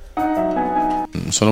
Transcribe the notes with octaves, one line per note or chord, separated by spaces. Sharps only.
D#4 F#5
F#3 E5
B3 G#5
D#4 G#5